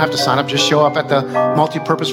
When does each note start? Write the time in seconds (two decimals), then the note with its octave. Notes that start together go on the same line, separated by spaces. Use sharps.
0.18 G4 C#5 F5
0.56 D4 G#4 C5
0.86 F#5
1.34 D#5 F5 A5 A#5 C#6 D6
1.77 G#5